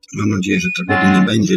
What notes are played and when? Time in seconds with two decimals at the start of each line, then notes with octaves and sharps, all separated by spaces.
0.51 D#7
0.89 G#3 C4 C#4 F4 F#5 A6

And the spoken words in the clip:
Mam nadzieję, że tragedii nie będzie.